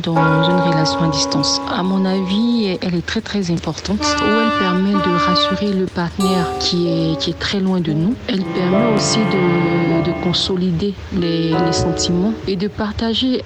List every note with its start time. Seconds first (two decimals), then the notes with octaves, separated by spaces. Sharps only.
0.16 C#4 A#4 B4
4.01 D4
4.93 D4
6.20 G#2 C4 G4 F#5
6.87 C#4 C#5
7.88 G#3
8.42 C#3 E3 F3 G3
8.72 D3 G4 D5 E5
9.87 D4 E4 G4
11.18 D#4 A4
11.52 F#3 G#3 B4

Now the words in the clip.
dans une relation à distance À mon avis, elle est très très importante où elle permet de rassurer le partenaire qui est, qui est très loin de nous. Elle permet aussi de, de consolider les, les sentiments et de partager